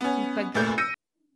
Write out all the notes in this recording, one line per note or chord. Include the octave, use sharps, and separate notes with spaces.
B3 C#4
F1 D2 A#2 A3 G6
E6 G6 A#6 C#7 D#7